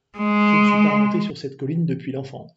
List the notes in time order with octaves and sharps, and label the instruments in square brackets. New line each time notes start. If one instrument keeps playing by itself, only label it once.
[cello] G#3